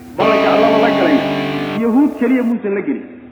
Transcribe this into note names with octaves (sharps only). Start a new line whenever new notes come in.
D3 G3 A3 C#4 D#5